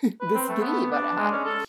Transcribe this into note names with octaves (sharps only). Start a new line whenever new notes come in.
B4
C4
A3
B3
D4
G#3
C#4
A4